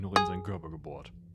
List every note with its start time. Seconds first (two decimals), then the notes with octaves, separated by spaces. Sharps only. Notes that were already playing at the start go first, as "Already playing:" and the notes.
0.16 G#4